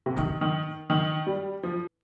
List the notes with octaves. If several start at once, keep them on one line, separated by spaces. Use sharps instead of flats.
C3
D#3
D#3
D#3
G3
F3